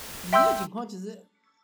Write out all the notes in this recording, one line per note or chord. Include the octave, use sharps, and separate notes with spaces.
E5 G5 C6 E6 G6